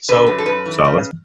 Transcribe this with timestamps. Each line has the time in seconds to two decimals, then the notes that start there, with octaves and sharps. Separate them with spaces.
0.09 D3 B4
0.27 F#2 B4
0.38 A4
0.46 F#2 B4
0.66 E3
0.85 C#3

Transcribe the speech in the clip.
So Solid.